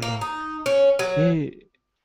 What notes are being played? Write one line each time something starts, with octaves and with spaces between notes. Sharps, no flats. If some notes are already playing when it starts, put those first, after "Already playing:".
A#3
D#4
C#4
F#3